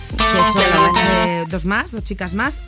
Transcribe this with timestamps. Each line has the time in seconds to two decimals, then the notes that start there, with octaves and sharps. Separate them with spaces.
0.20 A3 D6
0.39 C6
0.58 G3 D6
0.78 C6
0.96 A3 A#5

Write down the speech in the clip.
que sois eh, dos más, dos chicas más.